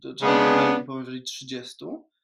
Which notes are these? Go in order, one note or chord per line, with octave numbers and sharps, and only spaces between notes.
C#3 G#3 B3 D4